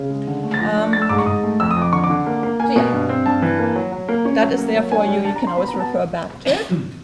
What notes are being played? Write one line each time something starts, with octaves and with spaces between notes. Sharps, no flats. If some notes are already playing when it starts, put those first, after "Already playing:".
Already playing: C#3
G#3
D3
A3
A6
F3 A#6
D4
A3 A6
E6
G#2 D6
C#6
G#2 D#6
A3
F2 E6
D#6
F2
D6
D3 C#6
D6
D3
A#3
A#3
A#3 G#5
B2
G2
C4
G2 A5
E3
A#3
F#3
F#3
A#3
C#4
F#3
A#3
F#3
D4 G#5
G3
D4 A5
A#5
D4
C6
B3 B5
A#5
B3
A5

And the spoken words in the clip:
Um, so yeah, that is there for you. You can always refer back to it.